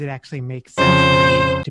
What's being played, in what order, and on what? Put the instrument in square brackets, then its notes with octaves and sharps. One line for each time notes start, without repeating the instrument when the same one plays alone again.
[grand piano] F2 C#3 F3 [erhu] C5